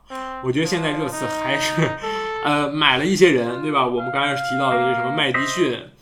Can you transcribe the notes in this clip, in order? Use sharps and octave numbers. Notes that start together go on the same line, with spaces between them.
C4
F3
D#4
A4
F4
F5
A#3
C5 D#5 E5